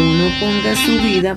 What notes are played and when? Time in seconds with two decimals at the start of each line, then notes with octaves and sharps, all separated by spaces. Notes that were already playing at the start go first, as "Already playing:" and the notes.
Already playing: C4
0.76 C4
0.84 D4
1.00 C4